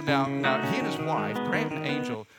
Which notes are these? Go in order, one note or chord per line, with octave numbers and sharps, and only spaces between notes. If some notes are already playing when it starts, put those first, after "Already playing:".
Already playing: E4
C#3
C#3
A3 D#4 F#4
C#4
D#3
D#3
G#3
B3
D#3
D#3
B3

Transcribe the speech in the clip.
now, now he and his wife, Grant and Angel,